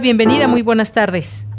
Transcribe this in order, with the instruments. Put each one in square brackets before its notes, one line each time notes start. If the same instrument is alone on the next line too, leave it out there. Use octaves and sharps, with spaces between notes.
[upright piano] A2 F3 A3 E4 G4